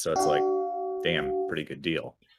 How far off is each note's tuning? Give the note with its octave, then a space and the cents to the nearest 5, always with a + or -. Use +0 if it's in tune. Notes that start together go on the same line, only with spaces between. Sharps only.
D4 +0 F#4 +35 F5 +0